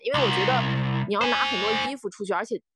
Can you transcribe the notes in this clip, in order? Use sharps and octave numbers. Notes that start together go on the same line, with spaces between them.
C2
C5 G#5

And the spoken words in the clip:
因为我觉得你要拿很多衣服出去，而且。